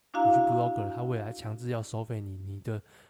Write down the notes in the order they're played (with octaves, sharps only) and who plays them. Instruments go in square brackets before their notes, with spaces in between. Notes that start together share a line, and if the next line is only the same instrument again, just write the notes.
[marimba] D4 E4 F#4 F5 A#5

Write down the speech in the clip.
你去 Blogger，他未来强制要收费你，你的。